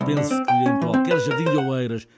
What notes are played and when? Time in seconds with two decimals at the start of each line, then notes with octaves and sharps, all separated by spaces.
0.01 C2
0.17 D3
0.31 C4
0.48 G5
0.66 C#4
0.81 E3
0.94 C4
1.11 B4
1.31 A#4
1.46 C5
1.58 F#5